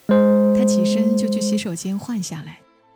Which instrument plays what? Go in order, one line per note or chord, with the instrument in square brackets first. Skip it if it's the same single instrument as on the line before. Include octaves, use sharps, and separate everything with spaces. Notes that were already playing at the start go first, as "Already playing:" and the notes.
[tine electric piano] G#3 C5